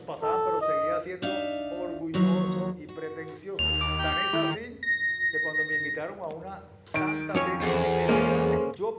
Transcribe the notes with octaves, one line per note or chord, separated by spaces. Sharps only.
A4
D#5
D4 D#4 E5 F5
D#2 F3 F#3 C#5
F#4
D#2 F7
D6
G4 G5
D#3 E4
A#6
D#3 D7
F2 C#4 C#5
E2 G#4 A4 C5
G#3 A#3 C#4